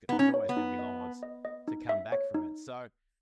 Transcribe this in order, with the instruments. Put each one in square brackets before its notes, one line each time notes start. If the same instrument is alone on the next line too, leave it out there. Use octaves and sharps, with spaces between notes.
[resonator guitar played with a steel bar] B3 [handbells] D#4
[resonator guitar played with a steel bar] C#4
[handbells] C#5
[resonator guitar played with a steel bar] B3
[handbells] D#4
D#5
A5
D#5
D#5
D#4
E5
C#5
D#4